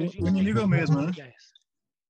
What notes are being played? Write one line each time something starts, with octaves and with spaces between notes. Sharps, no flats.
F#2
A#2
C#3
D#3